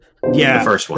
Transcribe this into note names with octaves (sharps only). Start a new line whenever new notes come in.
C3 E3 B3 D4 C5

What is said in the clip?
yeah, The first one.